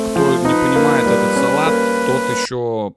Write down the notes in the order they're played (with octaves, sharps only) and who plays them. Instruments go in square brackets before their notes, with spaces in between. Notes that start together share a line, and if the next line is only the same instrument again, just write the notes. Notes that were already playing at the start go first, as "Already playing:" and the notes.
Already playing: [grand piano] A3 C4
[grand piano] F3 [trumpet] C5
[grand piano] D#4 [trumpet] B4
[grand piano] A#3
G3
C#4
A#3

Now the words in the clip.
кто не понимает этот салат, тот еще